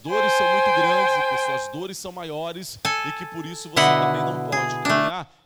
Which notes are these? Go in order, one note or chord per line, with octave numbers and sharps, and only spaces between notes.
C5 G5 G#5
A4 G#5
B2 D3 E4 D#5 F#5
G#4
A3 D4